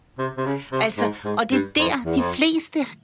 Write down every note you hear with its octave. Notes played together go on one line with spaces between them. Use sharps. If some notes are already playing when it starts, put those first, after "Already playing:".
C3
C3
C#3
C3
G#2
G#2
G2
F2
E2
F2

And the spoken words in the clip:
Altså, og det er der, de fleste